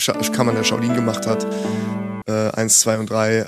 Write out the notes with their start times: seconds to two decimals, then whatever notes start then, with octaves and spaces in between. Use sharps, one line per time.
0.14 A3 D4
0.51 B3
0.89 G3 E4
1.27 A3
1.64 A2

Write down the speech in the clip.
Kammern der Shaolin gemacht hat. Äh, eins, zwei und drei.